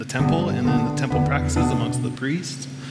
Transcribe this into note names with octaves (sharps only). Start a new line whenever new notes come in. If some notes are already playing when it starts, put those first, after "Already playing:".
G2 D3 B3
D3 B3 D4
E2 D3 B3
B2 B3 D4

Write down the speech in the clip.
the temple and then the temple practices amongst the priests.